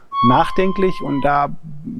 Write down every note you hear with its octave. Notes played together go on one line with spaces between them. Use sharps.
C#6
C6
B5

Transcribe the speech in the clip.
nachdenklich und da